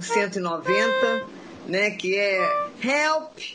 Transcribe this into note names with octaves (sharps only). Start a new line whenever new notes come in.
A#4
C5
D5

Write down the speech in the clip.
190, né? Que é help